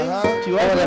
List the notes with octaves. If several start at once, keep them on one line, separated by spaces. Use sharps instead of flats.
A#4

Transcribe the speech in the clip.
Ajá. Hola,